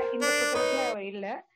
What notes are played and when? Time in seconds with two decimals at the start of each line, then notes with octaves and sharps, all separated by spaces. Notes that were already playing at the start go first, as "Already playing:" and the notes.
Already playing: A#4 C5
0.22 D4
0.54 D#4 B4 C#5